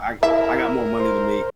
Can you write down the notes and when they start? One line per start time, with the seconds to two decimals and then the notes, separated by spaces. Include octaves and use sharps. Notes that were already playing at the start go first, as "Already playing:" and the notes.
0.23 E4 A#4 E5
0.99 C5